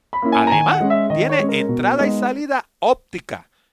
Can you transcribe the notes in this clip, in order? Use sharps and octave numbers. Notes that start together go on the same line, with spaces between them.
B5
A#3 C#4 E4
G#5
A#5
D#3 G#5
F#5
G#3 C#4
E5
D#3 D#5
C#5
G#3 C#4
A#4
B2
G#3 B3 D#4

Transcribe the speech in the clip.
Además, tiene entrada y salida óptica